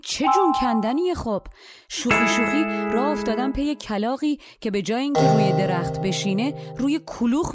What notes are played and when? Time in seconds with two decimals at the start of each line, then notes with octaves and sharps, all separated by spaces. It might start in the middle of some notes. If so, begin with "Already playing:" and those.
0.24 G5 G#5 C6 E6
2.11 G#3 E4 G#4 A4
5.15 C3 D#3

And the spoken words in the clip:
چه جون کندنیه خب؟ شوخی شوخی راه افتادم پی کلاقی که به جای اینکه روی درخت بشینه روی کلوخ